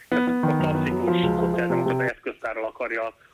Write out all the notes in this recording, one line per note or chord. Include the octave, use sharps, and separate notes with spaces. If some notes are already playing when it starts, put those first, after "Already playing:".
B3
B3
D#3
F#2
B3
F#3
F3
C#2
F3
F3
C3
C3